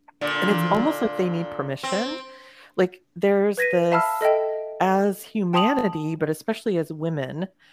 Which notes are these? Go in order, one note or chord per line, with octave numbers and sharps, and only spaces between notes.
A#2 D3
C4
B4 G#6 A#6 B6 D#7
E5 F5 A5 B5 E6 F6
A4 D#5 E5 G5
G5 A5 C6 D#6 F7 F#7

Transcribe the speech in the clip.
and it's mm-hmm. almost like they need permission like there's this as humanity but especially as women